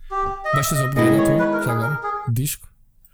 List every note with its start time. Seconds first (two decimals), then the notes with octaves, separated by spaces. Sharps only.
0.11 G4
0.45 D#5
0.53 E5
0.75 D#5
0.96 D#3 G#3 B3 E4 D#5
1.18 C#5
1.39 B4
1.53 A#4
1.68 G#4
1.82 A#4
2.03 G#4